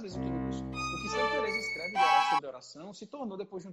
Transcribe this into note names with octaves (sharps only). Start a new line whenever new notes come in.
C2
D#6
A4 D5
C#7
G5 G#5 B5 C#6 E6